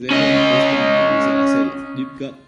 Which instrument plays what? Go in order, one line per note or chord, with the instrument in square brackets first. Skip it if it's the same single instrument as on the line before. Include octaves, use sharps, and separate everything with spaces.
[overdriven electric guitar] C#4 D#5